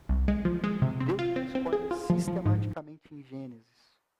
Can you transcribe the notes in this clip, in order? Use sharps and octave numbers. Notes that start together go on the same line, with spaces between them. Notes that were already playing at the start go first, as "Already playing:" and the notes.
C2
G#3
F3
G#3
C3
C4
F4
C4
C4
G#4
F4
F3
F3
G#2